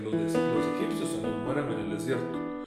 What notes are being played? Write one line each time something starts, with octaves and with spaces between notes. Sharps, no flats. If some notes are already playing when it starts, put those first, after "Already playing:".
E3
B3
D4
E3
E3
B3
D4
E3
E3
B3
D4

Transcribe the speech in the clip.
los, los egipcios se nos mueran en el desierto.